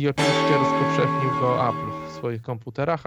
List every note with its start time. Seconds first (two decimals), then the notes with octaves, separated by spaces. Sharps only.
0.18 D#2 C#4 A4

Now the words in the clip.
i oczywiście rozpowszechnił go Apple w swoich komputerach,